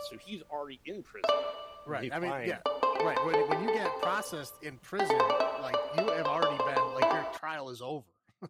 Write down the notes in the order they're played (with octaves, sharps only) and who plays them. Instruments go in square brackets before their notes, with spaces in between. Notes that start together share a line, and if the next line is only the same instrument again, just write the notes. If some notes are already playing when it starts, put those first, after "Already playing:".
Already playing: [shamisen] D5
E5
D5
D5
C5
G4
A4
C5
A4
G4
A4
C5
D5
G4
A4
C5
D5
E5
D5
E5
D5
C5
D5
C5
C5
E4
G4